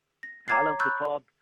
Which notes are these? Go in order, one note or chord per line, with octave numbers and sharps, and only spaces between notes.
A#6
C#5 A#5 D6 G#6 A6 C7
B5 C#6 E6 F#6 G6 A6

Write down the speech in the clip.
على انخفاض